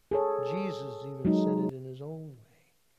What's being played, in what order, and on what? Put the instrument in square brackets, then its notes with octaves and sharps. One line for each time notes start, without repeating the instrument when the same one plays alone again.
[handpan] G#4 A4 C#5
F#3 G#3 D#4